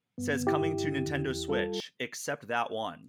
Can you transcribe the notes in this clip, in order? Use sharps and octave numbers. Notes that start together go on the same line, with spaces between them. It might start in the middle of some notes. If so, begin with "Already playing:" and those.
G2 B3
B3
D3
E4 G4
G2
D3
E2
E2
G3 F4 A4